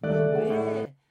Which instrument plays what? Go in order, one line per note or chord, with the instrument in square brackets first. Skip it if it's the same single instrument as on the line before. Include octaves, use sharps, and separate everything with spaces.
[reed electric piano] D2 D#3 G3 [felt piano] A3 [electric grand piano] D5 F#6
[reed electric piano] G#4 F#5
[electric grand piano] A2